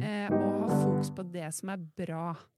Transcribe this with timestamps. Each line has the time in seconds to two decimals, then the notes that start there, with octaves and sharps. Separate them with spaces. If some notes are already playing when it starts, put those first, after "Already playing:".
0.28 G#2 G3 B3 D#4 G4
0.67 G2 D3 G3 B3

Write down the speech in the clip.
eh, og ha fokus på det som er bra.